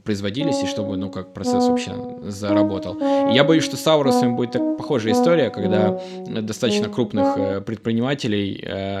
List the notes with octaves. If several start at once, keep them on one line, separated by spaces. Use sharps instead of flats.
C#4
B3
D#4
C#4
B3
D#4
B3
F#3
G#3
C#4